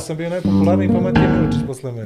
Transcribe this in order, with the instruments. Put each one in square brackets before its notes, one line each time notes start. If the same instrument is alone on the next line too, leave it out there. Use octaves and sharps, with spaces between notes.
[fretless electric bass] G2
D1 A#3
[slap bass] G#1 G#2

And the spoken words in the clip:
sam bio najpopularniji, pa Matija Miličić posle mene.